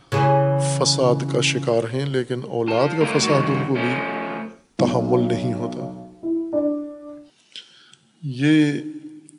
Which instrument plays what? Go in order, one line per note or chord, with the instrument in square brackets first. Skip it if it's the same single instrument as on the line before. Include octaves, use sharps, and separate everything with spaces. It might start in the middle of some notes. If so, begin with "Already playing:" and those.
[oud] C#3 E3 G#4
[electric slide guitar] F4 A5
F#2 A3 F4 A#4
G2 D#3 F#4
F3 A3 C#4
[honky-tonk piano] B1
E4
D4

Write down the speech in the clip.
فساد کا شکار ہیں، لیکن اولاد کا فساد ان کو بھی تحمل نہیں ہوتا۔ یہ